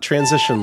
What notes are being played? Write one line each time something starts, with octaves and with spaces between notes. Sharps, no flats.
A5